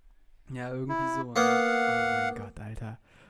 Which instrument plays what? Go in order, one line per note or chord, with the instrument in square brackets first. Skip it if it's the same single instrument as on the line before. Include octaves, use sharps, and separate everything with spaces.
[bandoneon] E4
[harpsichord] A#3 B3 [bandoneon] F5 F#5